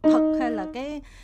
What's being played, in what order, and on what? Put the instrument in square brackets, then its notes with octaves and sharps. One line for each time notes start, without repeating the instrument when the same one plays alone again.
[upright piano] D#4